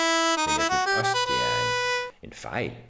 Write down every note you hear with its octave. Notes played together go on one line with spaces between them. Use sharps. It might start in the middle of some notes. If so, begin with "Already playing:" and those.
Already playing: E4
D#4
D#4
E4
F#4
G4
G4
B4
B4